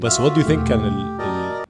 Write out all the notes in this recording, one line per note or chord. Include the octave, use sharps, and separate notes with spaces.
F4 F#4 E5 F6
E2 B2 A3 G4
F#4 A#4 D5 D#5 A5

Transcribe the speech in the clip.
بس what do you think كان ال ال